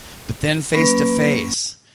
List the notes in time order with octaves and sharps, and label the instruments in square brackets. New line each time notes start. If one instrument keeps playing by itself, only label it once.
[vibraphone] F#3 A#3 C#4 B4 B5 C#6